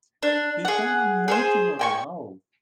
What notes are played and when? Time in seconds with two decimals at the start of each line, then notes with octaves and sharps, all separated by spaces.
0.23 D4
0.65 G#4 F#5
1.28 G#4 A4 C5
1.79 G5 G#5 C#6